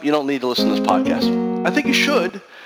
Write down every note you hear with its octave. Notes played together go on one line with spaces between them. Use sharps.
G#3 C4
G#3 C4
A#3 C#4
C4
F#3 A#3
F#3 A#3